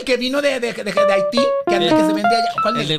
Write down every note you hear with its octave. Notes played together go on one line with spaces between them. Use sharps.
D5
C#5
F4
D#4
F5
E6